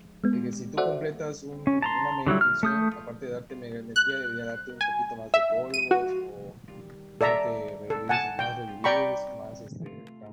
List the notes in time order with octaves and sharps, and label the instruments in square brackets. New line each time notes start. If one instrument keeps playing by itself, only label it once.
[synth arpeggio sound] G#3 B3
F#4 A4 C5 D5 E5 F#5
[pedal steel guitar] C#4
A5 A#5 C6
D3 F#3 G3 E4
F6
A3 D#6 G6
[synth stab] F#6
G#5
E5
D#7
F#4
[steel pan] A4 D5 E5 A#5
A4
F#5 G#5 A5
G5
D5 G5 A#5 B5 C#6